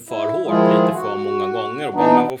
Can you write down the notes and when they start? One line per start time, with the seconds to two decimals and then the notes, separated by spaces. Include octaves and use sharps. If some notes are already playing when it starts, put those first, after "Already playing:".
0.09 E4
0.47 D#3 F3 G#3 E4 F4 G#4
0.92 F#4
1.94 E3 B3 D4 D#4